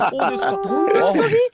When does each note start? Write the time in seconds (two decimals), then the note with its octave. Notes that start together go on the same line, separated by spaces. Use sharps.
0.27 G4
0.69 G4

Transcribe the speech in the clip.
そうですか。どんな遊